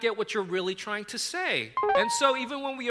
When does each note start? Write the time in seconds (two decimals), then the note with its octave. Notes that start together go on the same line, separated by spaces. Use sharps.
1.77 C6
1.83 G#4
1.89 G5
1.95 C#5
2.01 A#5